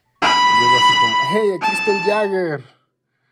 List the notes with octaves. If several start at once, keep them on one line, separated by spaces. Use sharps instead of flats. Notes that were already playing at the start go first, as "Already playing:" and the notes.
B5
A5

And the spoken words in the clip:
y llego así como, hey, aquí está el Jagger.